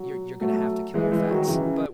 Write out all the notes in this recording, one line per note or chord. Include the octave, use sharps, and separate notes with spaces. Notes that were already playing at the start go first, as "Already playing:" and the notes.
Already playing: F#3
F#3 A3
E3 G#3
E3 G#3
D#3 F#3
C#3 E3